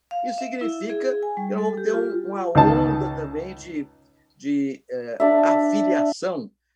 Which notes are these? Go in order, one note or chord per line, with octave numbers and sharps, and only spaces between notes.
F5
E5
E4
G#4
G#5
G3
A4
G4
F4
C#2 D#4 A5
D4 D5 E5